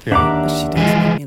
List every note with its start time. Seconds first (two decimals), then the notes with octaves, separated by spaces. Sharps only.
0.12 D#2 D4 E5 F#5 A#5 D6
0.77 E3 F3 G#3